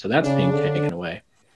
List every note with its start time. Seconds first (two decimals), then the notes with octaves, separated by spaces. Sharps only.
0.23 C#3 D4
0.52 D3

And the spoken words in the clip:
So that's being taken away.